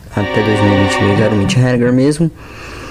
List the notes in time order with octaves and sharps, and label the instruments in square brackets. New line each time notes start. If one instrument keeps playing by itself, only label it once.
[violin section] C4 F#4 G4 D5 A#5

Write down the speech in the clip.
até 2022 era o Mitch Hagner mesmo.